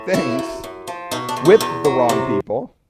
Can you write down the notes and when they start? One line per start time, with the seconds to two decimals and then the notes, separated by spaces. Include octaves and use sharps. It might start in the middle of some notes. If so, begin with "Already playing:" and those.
Already playing: A2
0.14 C#3 E4
0.39 F#2
0.64 F#2
0.88 F3
1.11 B2 D#4
1.29 D4
1.37 E2
1.45 D#4
1.60 E2
1.85 F#3
2.09 C3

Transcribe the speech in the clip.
things, with the wrong people,